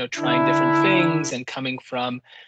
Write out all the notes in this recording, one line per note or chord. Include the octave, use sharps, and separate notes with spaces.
D3 D#3 D4 E4